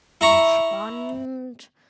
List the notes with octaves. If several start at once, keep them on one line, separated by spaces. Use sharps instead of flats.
E4 A#5 C#6